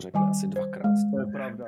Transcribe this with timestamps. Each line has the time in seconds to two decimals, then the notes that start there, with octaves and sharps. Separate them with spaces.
0.14 D#3 G3 G#5 D6
0.56 C5
0.84 G#3